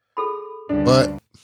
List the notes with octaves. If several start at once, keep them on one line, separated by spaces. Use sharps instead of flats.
G#4 A4 B5
D2 G2 C#3 D4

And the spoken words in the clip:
But